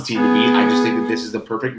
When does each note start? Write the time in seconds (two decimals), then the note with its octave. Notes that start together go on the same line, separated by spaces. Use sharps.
0.15 B3 G#4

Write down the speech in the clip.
a team to beat. I just think that this is the perfect